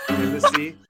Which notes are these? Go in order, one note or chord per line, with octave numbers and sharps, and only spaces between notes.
G2 G#3 C#4 G4 E5 F#6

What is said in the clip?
In the sea.